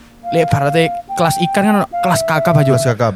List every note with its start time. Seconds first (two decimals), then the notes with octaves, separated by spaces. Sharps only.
0.24 F5
1.09 G5
1.92 F5
2.13 E5
2.35 E5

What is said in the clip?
Lek barate kelas ikan kan kelas kakap aja. Kelas kakap.